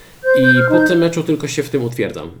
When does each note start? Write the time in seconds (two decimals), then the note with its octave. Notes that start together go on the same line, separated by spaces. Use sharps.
0.24 C5 G6
0.41 G6
0.46 C5
0.57 F6
0.69 D#4 G6